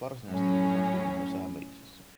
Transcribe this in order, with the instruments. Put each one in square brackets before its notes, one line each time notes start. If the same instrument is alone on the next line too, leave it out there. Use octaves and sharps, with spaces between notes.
[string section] A2 F#3 C#4